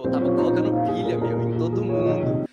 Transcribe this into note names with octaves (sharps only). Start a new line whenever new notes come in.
A#2 C4
F3 C#4
A#2 D#4
F3
A#2 F4
A#2 G#4
A#2 A#4
A#2 A#4
A#2
A#2
F3 G#4
F3 C#5
D#3 D#5
C3